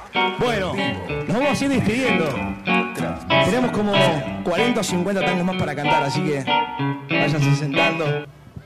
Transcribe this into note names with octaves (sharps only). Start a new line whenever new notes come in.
G3 B3 F#4 A#4
D3
G3 C#4
D3
G3 C#4
G2
F#3 A#3 C#4
G2
F#3 A#3 C#4
E2
C#3 G3 C#4 E4
E2
C#3 G3 C#4 E4
G2
D3 G3 B3
G2
D3 G3 B3
F#3
B3 D4 A#4
F#3
B3 D4 A#4
C#3
E3 G3 C#4
C#3
E3 G3 C#4
D3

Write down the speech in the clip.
Bueno, Vivo. nos vamos a ir despidiendo. Tenemos como especial. 40 o 50 tangos más para cantar, así que váyanse sentando.